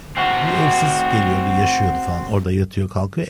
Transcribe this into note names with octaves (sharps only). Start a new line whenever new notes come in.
C4 F#4